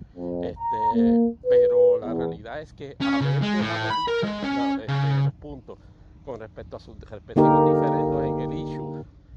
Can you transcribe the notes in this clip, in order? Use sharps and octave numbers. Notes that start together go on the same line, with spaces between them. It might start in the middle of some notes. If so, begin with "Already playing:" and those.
F2
A#5
A#3
B4
E2
C#4
C#3
G#3
A2
B5
A#4
G#3
C#4
C#3
D3 A#3 D#4 G4 A#4